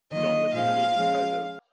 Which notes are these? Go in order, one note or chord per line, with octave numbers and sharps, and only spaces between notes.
D#3 F#3 A#3 F4 D#5
A#2 F3 G#3 F5
F3 G#3 C#4